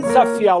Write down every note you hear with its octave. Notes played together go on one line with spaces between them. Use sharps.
A#3 A#4 C#5